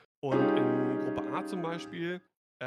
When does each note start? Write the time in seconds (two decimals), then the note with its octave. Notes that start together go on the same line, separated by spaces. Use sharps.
0.31 G3 C#4 D#4 F4 G4 G#4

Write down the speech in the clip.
Und in Gruppe A zum Beispiel